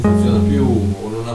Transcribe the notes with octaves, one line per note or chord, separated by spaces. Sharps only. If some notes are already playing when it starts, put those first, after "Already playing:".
F#2 G#3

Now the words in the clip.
funziona più o non ha